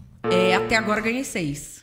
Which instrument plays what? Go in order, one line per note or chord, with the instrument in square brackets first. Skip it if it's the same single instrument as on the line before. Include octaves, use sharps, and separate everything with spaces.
[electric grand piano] A#2 [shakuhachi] A4